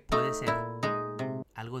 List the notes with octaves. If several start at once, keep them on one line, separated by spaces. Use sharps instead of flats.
A3 D#4
A#2 E4
G#3 D#4
C3